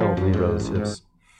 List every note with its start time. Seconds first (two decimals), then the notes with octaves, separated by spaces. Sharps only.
0.01 F3
0.17 F#2
0.33 G#2
0.60 A1
0.75 G#2